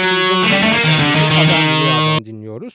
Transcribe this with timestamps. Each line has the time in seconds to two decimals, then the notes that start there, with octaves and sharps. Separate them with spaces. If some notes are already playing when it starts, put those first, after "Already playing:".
Already playing: F#3
0.43 A3
0.52 G3
0.63 A3
0.73 A#3
0.84 D#3
0.99 D3
1.15 D#3
1.30 D#3
1.47 D#3